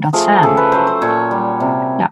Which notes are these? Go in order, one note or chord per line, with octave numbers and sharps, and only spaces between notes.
F3 A3 G#4
C#3 A4
B4
F#3 A3 C5
C5
A#2 C#5
G3
C3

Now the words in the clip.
dat samen. Nou,